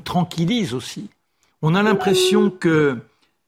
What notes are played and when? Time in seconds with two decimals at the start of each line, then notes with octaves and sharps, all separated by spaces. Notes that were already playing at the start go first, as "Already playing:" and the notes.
1.87 G4
1.99 F#5
2.11 F#4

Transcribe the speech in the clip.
tranquillise aussi. On a l'impression que